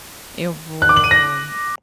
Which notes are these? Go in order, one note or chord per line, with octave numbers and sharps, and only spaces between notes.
F#6
D6
F#7
D#7
A#6